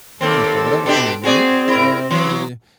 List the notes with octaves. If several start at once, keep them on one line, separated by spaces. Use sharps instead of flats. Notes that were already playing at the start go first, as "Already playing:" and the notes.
D#2 A#3 C4 A4
B2 D4 G4
C4 F#4 G#4 D5
E4 A#4
E3 F#3